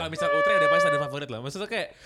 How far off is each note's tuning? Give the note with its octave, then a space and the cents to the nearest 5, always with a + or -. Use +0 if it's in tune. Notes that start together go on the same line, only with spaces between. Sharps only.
D5 -35